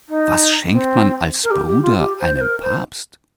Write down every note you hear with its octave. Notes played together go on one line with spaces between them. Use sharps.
D#4
C4
A#4
G4
G4
F4
G4
C5
C5
A#4
C5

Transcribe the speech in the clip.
was schenkt man als Bruder einem Papst?